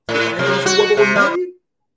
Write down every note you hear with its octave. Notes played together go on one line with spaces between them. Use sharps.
A2
C3
F#4
C3
G3